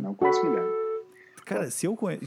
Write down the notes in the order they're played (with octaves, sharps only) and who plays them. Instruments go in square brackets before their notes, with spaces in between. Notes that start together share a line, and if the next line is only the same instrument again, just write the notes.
[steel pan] F#4 B5 [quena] A4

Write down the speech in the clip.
Não conheço o Guilherme. Cara, se eu conheço.